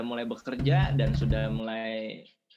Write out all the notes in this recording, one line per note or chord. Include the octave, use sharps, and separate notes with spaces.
C#3
C#3
C#3
D3
C#3
D3